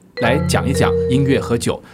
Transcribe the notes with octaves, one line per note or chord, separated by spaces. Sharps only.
B4
F2 C#3 F3 C5
A#4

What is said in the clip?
来讲一讲音乐和酒。